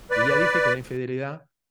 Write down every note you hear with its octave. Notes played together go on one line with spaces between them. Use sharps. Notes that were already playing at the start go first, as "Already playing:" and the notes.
B4 D5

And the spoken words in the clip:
Y ella dice que una infidelidad,